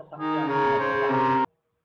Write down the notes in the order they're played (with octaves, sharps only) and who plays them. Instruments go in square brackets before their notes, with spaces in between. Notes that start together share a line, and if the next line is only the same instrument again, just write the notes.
[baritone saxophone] D#3 [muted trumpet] G#4
[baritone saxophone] C#3 [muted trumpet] A#4
[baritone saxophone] C#3 [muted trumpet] C5
[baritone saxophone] C3 [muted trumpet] A#4